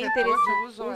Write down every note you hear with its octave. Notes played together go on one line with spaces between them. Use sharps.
A5
G5
C#6
D6
B5